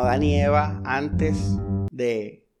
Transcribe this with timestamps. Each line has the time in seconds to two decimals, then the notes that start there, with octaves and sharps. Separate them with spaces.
0.03 G2
0.22 F2
0.42 G2
1.13 F2
1.19 G2
1.39 G2
1.58 G2